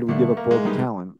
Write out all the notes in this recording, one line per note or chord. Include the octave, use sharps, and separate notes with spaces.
D3 G3 A3 A#3 D4
A#3
G#3
G3 A#3 D#4 G4 B4